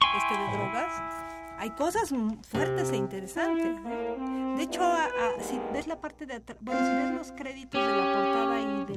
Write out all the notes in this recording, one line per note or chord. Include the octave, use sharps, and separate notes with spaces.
E4 G5 G#5 C6 C#6
C3
E4
A2 A#3
C4
G3 B3 C4 D4 E4 F4
B4
D3 D#3 G3 G#3 A#3 B3
C4 F4 F5
C#4 G4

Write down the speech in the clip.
este de drogas, hay cosas fuertes e interesantes. ¿eh? De hecho, a- a- si ves la parte de atrás, bueno, si ves los créditos de la portada y de